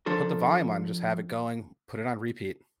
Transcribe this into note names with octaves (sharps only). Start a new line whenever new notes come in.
F3 D4 A4 A#4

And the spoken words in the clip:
put the volume on, just have it going, put it on repeat,